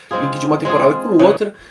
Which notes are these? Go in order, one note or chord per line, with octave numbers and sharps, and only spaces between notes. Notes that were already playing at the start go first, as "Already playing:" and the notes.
G#3 C4 F4 G#4
G#3 C4 F4 G#4
C#3 E3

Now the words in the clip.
link de uma temporada com outra.